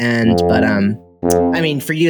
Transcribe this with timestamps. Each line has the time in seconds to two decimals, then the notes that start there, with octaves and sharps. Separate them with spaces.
0.25 F2
1.23 F2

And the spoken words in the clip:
end, but um I mean, for you